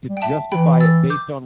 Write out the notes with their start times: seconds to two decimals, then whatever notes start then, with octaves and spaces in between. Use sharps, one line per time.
0.08 G3
0.17 G5
0.22 E5 A5
0.52 E3 G5 B5
0.80 E6 A6
1.10 D6 G6